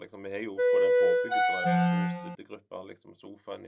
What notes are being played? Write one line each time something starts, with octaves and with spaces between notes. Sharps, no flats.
B4
F#5
F3